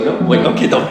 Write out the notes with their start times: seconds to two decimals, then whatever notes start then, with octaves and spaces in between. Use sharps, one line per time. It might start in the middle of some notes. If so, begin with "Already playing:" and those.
0.20 F#3
0.26 F3
0.32 A3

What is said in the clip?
non Oui, ok, donc